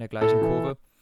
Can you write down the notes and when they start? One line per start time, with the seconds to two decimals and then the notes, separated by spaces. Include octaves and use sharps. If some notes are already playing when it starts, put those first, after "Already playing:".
0.21 A2 A4
0.41 E3